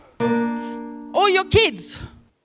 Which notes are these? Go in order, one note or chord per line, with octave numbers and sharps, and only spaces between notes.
A#3 D4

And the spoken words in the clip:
Or your kids.